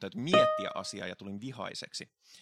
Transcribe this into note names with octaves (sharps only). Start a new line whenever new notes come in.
D#5